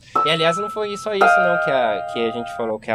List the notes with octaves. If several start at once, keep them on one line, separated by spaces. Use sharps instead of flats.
E6
D#5 F5 G5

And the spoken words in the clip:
Legal. E aliás, não foi só isso não que a, que a gente falou, que é